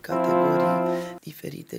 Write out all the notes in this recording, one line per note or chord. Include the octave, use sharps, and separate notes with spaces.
F3 C4 E4 F4